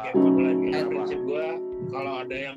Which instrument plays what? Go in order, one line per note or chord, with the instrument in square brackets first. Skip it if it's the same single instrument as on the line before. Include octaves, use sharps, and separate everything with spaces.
[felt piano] C#3 F#3 A3 D#4